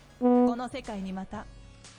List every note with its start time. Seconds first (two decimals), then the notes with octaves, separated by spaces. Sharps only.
0.22 B3